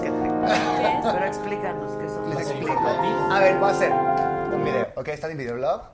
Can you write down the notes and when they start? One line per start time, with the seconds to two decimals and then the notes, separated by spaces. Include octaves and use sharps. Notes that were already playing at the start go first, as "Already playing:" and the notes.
Already playing: A#2 F3 A#3 D#4 F#4 C#5 F5
0.21 F#5
0.43 F#5
0.65 G#5
0.86 A5
1.07 C3 D#3 G#3 G#5
2.69 A#5
2.77 F2 D3 G3 C4 F4 A5
2.99 A#5
3.20 A5
3.41 G5
3.63 F#5
3.91 G5
4.08 F5
4.19 F#5
4.47 A#2 G3 C4 F4 F#5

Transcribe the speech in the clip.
que te ¿Qué es? Pero explícanos qué son Les los explico. informativo. A ver, va a ser. Un video, ok, está en mi videoblog.